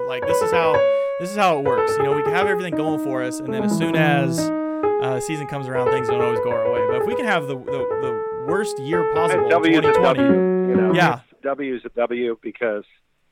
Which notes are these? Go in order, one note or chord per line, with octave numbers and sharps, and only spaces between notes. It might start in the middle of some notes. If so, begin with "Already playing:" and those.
Already playing: B4
C#5
B4
A4
B4
B4
C#5
B4
A4
A4
G#4
A4
G#4
G#4
D#4
D#4
A3
G#3
E3
E3
E3
D#4
G#4
B4
A4
A4
G#4
A4
B4
C#5
B4
B4
A4
G#4
B4
B4
B4
A4
A4
G#4
A4
A4
G#4
A4
B4
C#4
F#3
F#3
E3